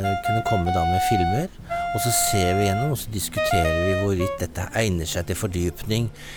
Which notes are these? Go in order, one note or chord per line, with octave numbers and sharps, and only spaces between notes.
F5
F5
F5
F#5
F5
D#5
F5
D#5
C#5